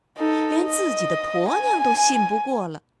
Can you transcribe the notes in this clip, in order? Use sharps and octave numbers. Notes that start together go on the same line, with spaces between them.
D#4 A4
D#5
G#5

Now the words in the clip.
连自己的婆娘都信不过了，